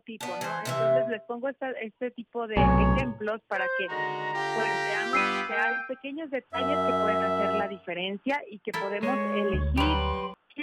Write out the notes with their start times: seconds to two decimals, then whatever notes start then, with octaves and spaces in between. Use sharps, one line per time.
0.21 B3 D4
0.41 E3 C5
0.65 C3 E3 E5
2.57 B1 A2 C3 C#5 G#5
3.54 C5
3.89 D3 D#3 G#3 F#4 A#5
4.34 F4 G4
5.13 G2 G3 B3 E6 C7 D#7
5.50 A#3 G5
6.53 F#2 E5
8.74 E4 A4 A#4
9.03 G#3 C#5
9.54 D2
9.77 F#3 G3 G4 B4 C6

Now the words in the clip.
tipo, ¿no? Entonces les pongo este tipo de ejemplos para que pues veamos que hay pequeños detalles que pueden hacer la diferencia y que podemos elegir qué